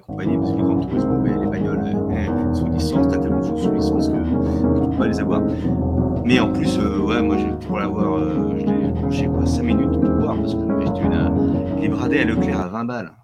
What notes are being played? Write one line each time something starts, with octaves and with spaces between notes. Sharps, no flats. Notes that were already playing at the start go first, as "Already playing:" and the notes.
G#1
F#2 C#3 E3
G#1
F#2 C#3 E3
C2
C3 D#3 G#3 C4
C2
C3 D#3 G#3 C4
G#1
F#2 D#3 G#3
G#1
F#2 D#3 G#3
E1
E2 D#3
E1
E2 D#3
D#2
C#3 F#3 C#4
D#2
C#3 F#3 C#4
D#2
C#3 F#3 A3 D#4
D#2
C#3 F#3 A3 D#4
E2
C3 D#3 G#3 C#4
E2
C3 D#3 G#3 C#4
A1
A2 G#3 C4 D#4
A1
A2 G#3 C4 D#4
E1
E2 C3 F#3
E1
E2 C3 F#3
G#1
G#2 F#3 C4
G#1
G#2 F#3 C4
D#2
D#3 G#3 D#4 F#4
D#2
D#3 G#3 D#4 F#4
G#2
D#3 F#3
G#2
D#3 F#3
D#2
C#3 G#3
D#2
C#3 G#3
E1
E2 C#3
E1
E2 C#3
D#2
C#3 E3 G#3 C4
D#2
C#3 E3 G#3 C4
A2
G#3 C#4 E4
A2
G#3 C#4 E4
F#1
E2 C#3 G#3
F#1
E2 C#3 G#3
F#1
F#2 D#3
F#1
F#2 D#3
E2
C#3 F#3 A3